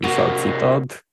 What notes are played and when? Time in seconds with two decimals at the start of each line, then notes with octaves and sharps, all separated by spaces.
0.04 C3 A#3 F#4